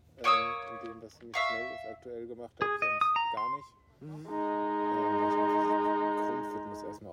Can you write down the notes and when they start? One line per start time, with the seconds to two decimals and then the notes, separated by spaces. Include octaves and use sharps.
0.24 A#3 C#5 D#6 E6
1.34 E5 F5 C#6
2.62 G#4
2.82 D#5
3.01 D#6
3.16 A#5
3.37 C6
4.29 G#3 D#4